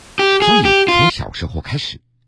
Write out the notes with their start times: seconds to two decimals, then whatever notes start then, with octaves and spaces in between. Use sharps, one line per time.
0.19 G4
0.42 G#4
0.65 G4
0.88 F4